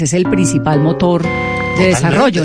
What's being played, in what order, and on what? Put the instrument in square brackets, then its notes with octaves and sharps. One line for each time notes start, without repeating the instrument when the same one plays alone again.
[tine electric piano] A#2 D5 F6 [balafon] C#4
[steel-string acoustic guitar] C#3 [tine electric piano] G4 G#4 C5
[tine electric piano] C#2 G2 F3 [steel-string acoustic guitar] B3 [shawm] C6